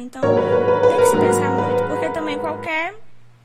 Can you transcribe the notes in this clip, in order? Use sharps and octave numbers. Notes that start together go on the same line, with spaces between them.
G#2 D#3 F#3 A#3 A#4 C#5
B4
B4
B4
B4
A#4
G#2 D#3 F#3
B4